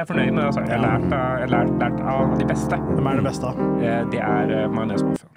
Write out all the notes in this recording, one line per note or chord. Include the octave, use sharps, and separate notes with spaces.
D2 C3 F3 A3 D#4
D2 C3 F3 A3 D#4
D2 C3 F3 A3 D#4
D2 C3 F3 A3 D#4
D#3 G3 C4
D#3 G3 C4
D#3 G3 C4
D#3 G3 C4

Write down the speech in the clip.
Jeg er fornøyd med det. Altså. Jeg har lært, av, jeg har lært, lært av, av de beste. Hvem er den beste? Eh, Det er uh, Majonesmafiaen.